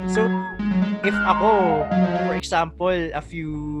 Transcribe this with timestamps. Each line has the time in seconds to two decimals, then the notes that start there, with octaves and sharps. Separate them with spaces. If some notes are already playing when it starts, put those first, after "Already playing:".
Already playing: F#3
0.15 G#6
0.59 G#3
0.71 F#3
0.82 G#3
1.03 G#3 F#6
1.14 F6
1.25 C6
1.36 A#5
1.47 A#5
1.58 F#5
1.69 F5
1.80 D#5
1.91 F#3 F5
2.02 F3 D#5
2.13 F#3 F5